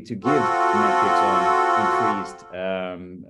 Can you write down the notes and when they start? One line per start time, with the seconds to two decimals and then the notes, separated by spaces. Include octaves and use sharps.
0.24 C4 F4 F#4 A4